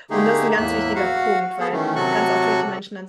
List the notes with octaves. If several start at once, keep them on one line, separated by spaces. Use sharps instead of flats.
D3 A3 A#3 D#4 G4 G#4
E2 A2 A#3 E5 F#6
F#4 F5 F#5
B3 G#4 A4
D#3 E3 A3 C#4
C3 F#3 F#4 A4 C#6 F#6